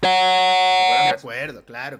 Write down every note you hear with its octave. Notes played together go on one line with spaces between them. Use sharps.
C#5 F#5